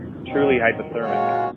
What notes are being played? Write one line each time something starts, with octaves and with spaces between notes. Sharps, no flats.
D#3 F#3 C4
D#3
D#2 A#2 D3 E3
A#2 G#3 F4 F#4 C#5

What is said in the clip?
truly hypothermic